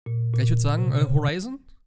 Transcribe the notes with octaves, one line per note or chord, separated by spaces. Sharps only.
A#2
A#2
C3
C#3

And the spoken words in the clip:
ich würde sagen, äh, Horizon